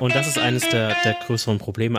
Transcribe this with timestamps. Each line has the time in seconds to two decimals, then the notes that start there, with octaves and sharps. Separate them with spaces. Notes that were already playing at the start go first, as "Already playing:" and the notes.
0.11 E4
0.37 D#4
0.63 E4
0.90 F4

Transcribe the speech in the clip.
Und das ist eines der, der größeren Probleme.